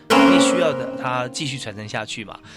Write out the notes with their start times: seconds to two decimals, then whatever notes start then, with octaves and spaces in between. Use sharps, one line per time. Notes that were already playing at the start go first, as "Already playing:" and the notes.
0.10 A#3 C4 C#4 A#4 B4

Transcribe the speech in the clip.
你也需要的，它继续传承下去嘛？